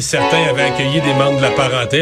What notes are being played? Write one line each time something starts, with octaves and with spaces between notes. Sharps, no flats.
C#4 F#4 A4 B4
B3 F#4 A4 C#5
A3 E4 G#4
B3 D#4 G#4